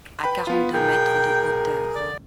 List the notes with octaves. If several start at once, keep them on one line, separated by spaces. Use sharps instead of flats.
B4 G5 B5
B3 F4
B1 G#4 A#4 G5
D3 D5